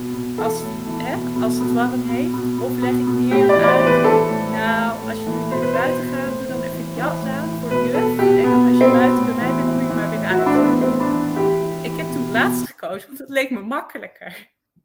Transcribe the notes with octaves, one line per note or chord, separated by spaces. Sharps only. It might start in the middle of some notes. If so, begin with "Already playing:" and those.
Already playing: B2
B2
E3 A4
A2
E3
B2
B2
B2
B2
B2
B2
B2
B2
B2
A2 G4
D5
E3
D5
C5
E3
B4
E3 A4
A2
A2
A2
A2
E3
B2 C5
B4
B2 C5
B2
A2
E3
E3
E3
A2
E3
B2 B4
B2 A4
B2 G4
B2 B3
B2
C4
B2
A2
E3
E3
E3
A2
F#4
A2 E4
D4
C4
E3 B3
C4
A2
D4
E3
E3 G4
E3
E3
B2
B2